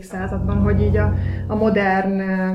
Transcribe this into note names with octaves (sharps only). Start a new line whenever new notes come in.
F#1 C2 F#2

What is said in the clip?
században, hogy így a, a modern